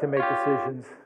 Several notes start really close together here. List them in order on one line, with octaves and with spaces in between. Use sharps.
C#5 F4 G4